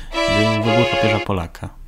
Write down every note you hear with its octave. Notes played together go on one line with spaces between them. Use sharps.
E4 D5 E5
F4 G#4 C#5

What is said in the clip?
był wybór papieża Polaka.